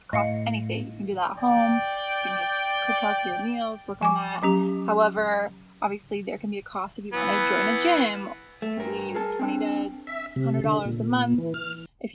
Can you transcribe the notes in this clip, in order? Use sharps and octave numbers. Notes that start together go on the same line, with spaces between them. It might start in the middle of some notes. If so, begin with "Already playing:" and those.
A2 D#5 F5 C#7
D5 G5
F3 G#5 C#6 D6
F#3 C#4 G4
E3 B3
A3
G2 A#4
G#4 A#4 A5
C4 D4
E5
C3
D3
A#2
E3
F6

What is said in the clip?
to cost anything. You can do that at home. You can just cook healthier meals, work on that. However, obviously there can be a cost if you want to join a gym. It can be twenty to hundred dollars a month. If